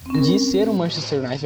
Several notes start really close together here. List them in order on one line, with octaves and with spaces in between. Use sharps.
C4 C#4 A#4